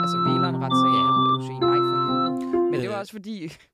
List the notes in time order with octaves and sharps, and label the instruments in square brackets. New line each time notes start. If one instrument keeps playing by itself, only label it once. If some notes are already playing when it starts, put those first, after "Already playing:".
Already playing: [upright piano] F3 F4 [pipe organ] E6
[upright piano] C3
[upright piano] C4 [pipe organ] D6
[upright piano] C3
[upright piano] F4 [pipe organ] E6
[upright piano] C4
F4